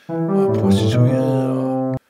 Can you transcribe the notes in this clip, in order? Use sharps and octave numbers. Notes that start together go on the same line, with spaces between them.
E3
G3
A2
G2
A2
B2
C3